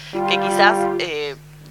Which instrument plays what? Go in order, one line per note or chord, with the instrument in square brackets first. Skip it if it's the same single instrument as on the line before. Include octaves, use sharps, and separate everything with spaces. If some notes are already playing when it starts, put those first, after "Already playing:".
[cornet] G3 [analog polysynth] F4 G4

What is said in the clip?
que quizás eh,